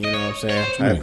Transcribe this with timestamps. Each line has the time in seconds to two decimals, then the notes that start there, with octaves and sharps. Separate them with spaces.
0.05 D#5
0.14 C#5
0.50 C#5
0.57 C5